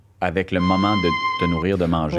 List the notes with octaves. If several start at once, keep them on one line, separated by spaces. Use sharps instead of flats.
C6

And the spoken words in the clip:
avec le moment de te nourrir, de manger.